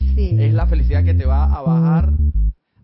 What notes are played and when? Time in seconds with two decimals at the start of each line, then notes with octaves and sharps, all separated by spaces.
0.01 C2
0.31 A2
0.61 A#1
0.93 F2
1.25 C#2
1.66 E3
2.00 D2
2.19 D2
2.34 G#1